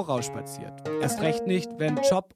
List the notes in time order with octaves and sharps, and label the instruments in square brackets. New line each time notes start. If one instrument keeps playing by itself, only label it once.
[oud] C#3
D#3
B3
A#3
G#3
A#3
B3
C#4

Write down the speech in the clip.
rausspaziert. Erst recht nicht, wenn Job